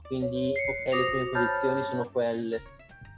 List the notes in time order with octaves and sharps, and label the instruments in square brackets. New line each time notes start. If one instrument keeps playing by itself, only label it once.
[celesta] C#5
C7 C#7
F#4 C5 D6 D#6 A#6 F7
C#5 A5 B5 F6 G6 A6